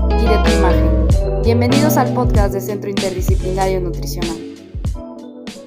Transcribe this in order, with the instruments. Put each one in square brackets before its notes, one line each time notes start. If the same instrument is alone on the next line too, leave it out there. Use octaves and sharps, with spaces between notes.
[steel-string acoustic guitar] G#4
F4
E3
G#2
[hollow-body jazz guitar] B2 A3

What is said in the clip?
y de tu imagen. Bienvenidos al podcast de Centro Interdisciplinario Nutricional.